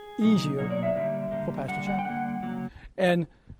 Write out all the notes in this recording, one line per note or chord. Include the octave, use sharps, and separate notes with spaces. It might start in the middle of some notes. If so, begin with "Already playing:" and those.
Already playing: G#4
B2 F#3 A#3 D#4
B2 F#3 A#3 D#4 C#5
D5
E5
D3 G3 A#3
D3 G3 A#3
D3 G3 A#3 F#5
F#5
G5
D3 G3 A#3 F#5
C#3 F#3 A#3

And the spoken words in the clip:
easier for Pastor Chappell? And